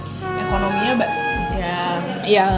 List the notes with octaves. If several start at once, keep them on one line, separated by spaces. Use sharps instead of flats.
F#4
G#5
G#5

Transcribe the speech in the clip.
ekonominya ya Iya.